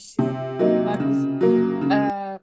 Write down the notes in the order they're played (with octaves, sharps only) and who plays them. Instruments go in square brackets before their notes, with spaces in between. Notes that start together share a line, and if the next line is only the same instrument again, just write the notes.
[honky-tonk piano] C3
F#3 A#3 D#4
C#3
F#3 A#3
C#3